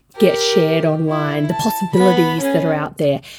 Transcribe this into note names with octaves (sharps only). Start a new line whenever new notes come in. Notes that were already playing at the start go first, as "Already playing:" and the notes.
G4 A#4
E4
A5
B3 B5
C#4 G#4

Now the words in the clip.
get shared online, the possibilities that are out there.